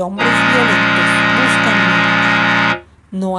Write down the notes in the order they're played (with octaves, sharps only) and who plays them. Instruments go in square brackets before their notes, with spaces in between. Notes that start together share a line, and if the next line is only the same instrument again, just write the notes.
[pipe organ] A#2 F3 G#3 C#4 A#5 D#6